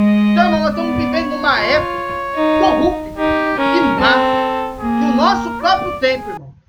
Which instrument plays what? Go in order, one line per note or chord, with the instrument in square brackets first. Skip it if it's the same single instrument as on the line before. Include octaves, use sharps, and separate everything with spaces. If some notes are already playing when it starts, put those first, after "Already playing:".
Already playing: [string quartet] G#3 [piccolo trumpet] D#5
[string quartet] B3 [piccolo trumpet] D5
[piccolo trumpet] C#5
[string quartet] F4
D#4
[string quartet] D#4 [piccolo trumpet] G4
[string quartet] C#4 [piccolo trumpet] A#4
[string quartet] C4 [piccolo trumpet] A4
[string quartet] A#3 [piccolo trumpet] G#4
[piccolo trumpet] A#4
D5
G#4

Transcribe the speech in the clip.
Então, irmão, nós estamos vivendo numa época corrupta e má. Que o nosso próprio tempo, irmão,